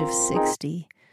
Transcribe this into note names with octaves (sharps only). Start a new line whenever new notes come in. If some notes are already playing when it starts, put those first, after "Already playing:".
Already playing: C4 F4 A#4
C4 D#4 G#4